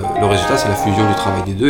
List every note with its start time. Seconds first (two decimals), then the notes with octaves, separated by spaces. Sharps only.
0.04 G#3 G5
0.16 F5
0.23 G#4
0.28 D#5
0.42 D#4
0.60 C#3
0.73 G#5
0.79 D#3 G5
0.92 G5
0.98 C#4
1.04 G5
1.16 A#3